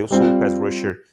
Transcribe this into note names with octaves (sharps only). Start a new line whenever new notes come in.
G3 C4 F4